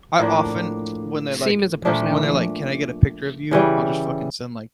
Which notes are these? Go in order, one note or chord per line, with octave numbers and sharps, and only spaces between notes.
A2 F3 A#3 D4
A#2 F3 A3 D4
C#3 E3 G3